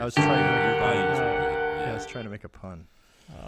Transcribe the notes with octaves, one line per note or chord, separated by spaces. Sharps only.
D2 G2 G4 A#4 F#5